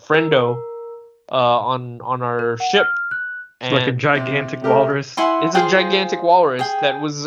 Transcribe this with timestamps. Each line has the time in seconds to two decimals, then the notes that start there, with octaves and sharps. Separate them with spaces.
0.14 A#4
2.39 A#4
2.60 F#5
2.77 F6
3.11 F#6
4.15 C3
4.64 A3 G4 A#4
5.17 E4 F#5 G#5 C6
5.55 F4 G#4 C5 G5
6.59 G#4 G5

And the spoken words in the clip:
Friendo uh, on on our ship. It's like a gigantic walrus. It's a gigantic walrus that was